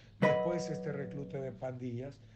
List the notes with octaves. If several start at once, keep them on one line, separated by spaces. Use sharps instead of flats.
F#3 B4 D#5 B5